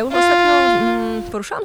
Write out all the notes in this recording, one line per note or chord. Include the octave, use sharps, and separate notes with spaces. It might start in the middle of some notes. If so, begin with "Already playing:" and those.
F4